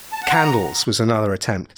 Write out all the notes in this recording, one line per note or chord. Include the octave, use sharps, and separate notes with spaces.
A5
F#5
A#5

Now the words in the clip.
Candles was another attempt.